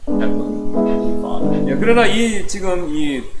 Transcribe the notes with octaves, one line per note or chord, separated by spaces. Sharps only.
G#3 B3 D4
G#3 B3 E4 G#4
D3 G3 B3 D#4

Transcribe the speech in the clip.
heavenly Father. 예, 그러나 이 지금 이